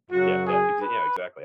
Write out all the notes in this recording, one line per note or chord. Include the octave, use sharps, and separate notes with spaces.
F#2 C#3 F#3 F#4
G#4
B4